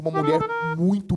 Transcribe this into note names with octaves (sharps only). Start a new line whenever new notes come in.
G4
A4
D#4
A4
A#4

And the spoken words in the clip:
uma mulher muito